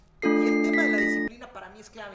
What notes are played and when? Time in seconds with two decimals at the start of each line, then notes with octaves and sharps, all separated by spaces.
0.22 A3 D4 F4 A4 C7
0.49 C7
0.74 B6
0.98 A#6